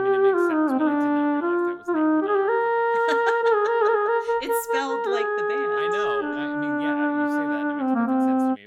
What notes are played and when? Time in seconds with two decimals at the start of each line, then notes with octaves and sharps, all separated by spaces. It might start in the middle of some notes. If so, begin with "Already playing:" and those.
Already playing: G4
0.34 F4
0.52 D#4
0.70 C4
0.79 D#4
0.88 D4
1.42 F4
1.88 F4
1.94 D#4
2.22 G4
2.28 G#4
2.35 G4
2.48 A#4
3.44 A#4
3.54 G#4
3.68 A#4
3.81 G#4
3.88 A#4
3.94 G#4
4.08 A#4
4.28 A#4
4.49 A#4
4.69 A#4
4.89 A#4
5.07 G4
5.15 G#4
6.22 D4
7.81 C4
7.95 A#3
8.07 C4